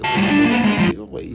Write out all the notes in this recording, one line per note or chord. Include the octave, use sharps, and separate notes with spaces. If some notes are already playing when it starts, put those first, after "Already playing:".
F#4 A5
A2 G3
D4
A#3 B3
G#3
E2 F3